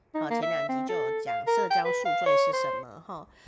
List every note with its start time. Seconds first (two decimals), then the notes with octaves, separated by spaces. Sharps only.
0.15 D#4
0.31 A#3
0.42 E5
0.69 C4
0.89 A4
1.27 F5
1.47 A#4
1.71 G5
1.85 B4
2.05 F5
2.26 C#5
2.53 C5